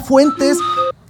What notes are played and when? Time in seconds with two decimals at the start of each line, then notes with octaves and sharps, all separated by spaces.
0.24 E6
0.37 F4
0.58 D#6
0.76 C5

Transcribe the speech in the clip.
fuentes